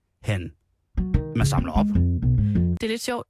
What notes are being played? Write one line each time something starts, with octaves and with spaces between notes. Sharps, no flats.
F#3
D#3
C#3
C4
G#3
F2
B1
G#2
F2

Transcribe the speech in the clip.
han, man samler op. Det er lidt sjovt.